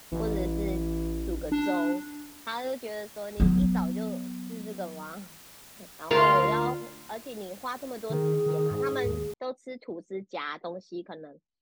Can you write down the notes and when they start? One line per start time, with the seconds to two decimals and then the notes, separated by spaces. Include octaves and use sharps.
0.12 A1 E3
1.52 D4
3.40 F#3 B3
6.11 D2 F4 A#4
8.10 D#3 G#4
8.46 D#3
8.71 G#2
9.06 D#2